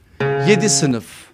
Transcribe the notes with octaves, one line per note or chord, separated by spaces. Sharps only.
C#3